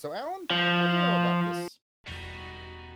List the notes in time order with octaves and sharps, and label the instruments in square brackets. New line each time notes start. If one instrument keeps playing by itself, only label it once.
[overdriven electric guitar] F3